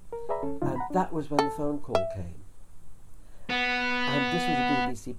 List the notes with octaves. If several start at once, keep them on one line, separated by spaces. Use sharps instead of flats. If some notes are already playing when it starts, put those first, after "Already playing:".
A#4
G#4 B4 D5 E5 A#5 B5
D#2 C#4 A4
F2 G#2 C#3 D#4 F4
F#5 A#5 B5
D4
A4
E5
B3